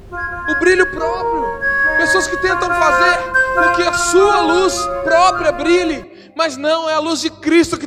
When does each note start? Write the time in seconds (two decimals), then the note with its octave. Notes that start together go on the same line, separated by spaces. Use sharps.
0.09 F4
0.16 G#6
0.30 F4
0.45 G#6
0.52 C#5
0.74 C#5
0.96 A#4
1.17 A#4
1.39 C#5
1.60 C#5 G#6
1.82 D#4
2.04 C#5
2.25 C#5
2.47 F4
2.69 F4
2.90 C5
3.12 C5
3.33 C5 G6
3.55 F4
3.62 G6
3.77 F4
3.91 F6
3.98 F4
4.19 G#4 D#6
4.41 C#5
4.49 F6
4.63 F4
4.77 D#6
4.85 C#5
5.06 F4 G6
5.26 F4 D#6
5.35 F6
5.50 F4
5.64 F6
5.71 C#5